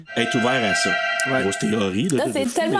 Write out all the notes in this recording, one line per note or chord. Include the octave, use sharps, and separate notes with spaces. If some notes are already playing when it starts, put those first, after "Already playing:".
E5 F5 G5 F6 G6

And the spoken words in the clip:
être ouverts à ça. Grosse théorie. Là, c'est tellement.